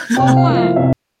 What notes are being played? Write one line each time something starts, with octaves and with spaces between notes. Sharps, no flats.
C3 G5
F5
F3 A#3 E4
F5
C3 E5